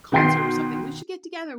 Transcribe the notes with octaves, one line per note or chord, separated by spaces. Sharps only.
B2 D#3 G5 C6 C7